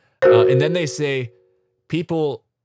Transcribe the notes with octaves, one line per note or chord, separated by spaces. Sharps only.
F#4 A#4 C5